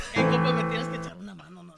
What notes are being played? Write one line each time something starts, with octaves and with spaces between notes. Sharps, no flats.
E3 A3 C4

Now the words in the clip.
Eh, compa, me tienes que echar una mano, ¿no?